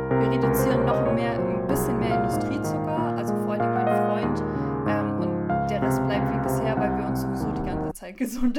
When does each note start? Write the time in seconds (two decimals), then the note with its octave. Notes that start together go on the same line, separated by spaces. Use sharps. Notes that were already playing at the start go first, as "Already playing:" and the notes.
Already playing: C2 A#4
0.11 C3 A#4
0.43 C#2 A#4
0.59 C5
0.74 C3 C#5
0.91 D#5
1.06 A#2 C#5
1.38 F#3 C5
1.69 C2 G#4
2.01 A#2
2.11 F5
2.33 G#2
2.64 D#3
2.97 A#2
3.28 G#3
3.60 A#2 F5
3.76 F#5
3.87 D#5
3.91 G#3 F5
4.23 D#2
4.55 C#3
4.86 G#2
5.19 F3
5.50 C#2 F5
5.82 C3
6.14 C#2
6.46 C3
6.77 C2 F#5
7.09 C3
7.41 D#2
7.72 D#3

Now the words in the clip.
wir reduzieren noch mehr, ein bisschen mehr Industriezucker, also vor allen Dingen mein Freund. Ähm, und der Rest bleibt wie bisher, weil wir uns sowieso die ganze Zeit gesund